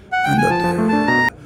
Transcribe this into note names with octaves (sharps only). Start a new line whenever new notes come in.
F#5
G5
G#5
F3 A5
F3
A3
D4 A5
B2 A#5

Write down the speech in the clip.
un autre euh, le,